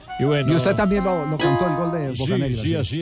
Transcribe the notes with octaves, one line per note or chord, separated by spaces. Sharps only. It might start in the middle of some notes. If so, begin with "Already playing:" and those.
F#5
E5
C4
D#4 F4 G#5 B5